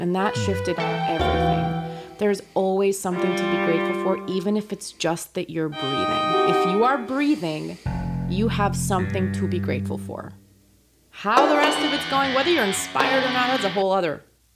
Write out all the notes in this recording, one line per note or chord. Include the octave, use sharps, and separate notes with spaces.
B4
E3 A4 G5 A5
D#2 E3 F#4 F5
G3 F4
D#4 G5
F#4 G4
F1
G2
E4 G4 C#5
E2 D4 F#5
F#2
E3 C4 C#4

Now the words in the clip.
And that mm-hmm. shifted everything. There's always something to be grateful for, even if it's just that you're breathing. If you are breathing, you have something to be grateful for. How the rest of it's going, whether you're inspired or not, that's a whole other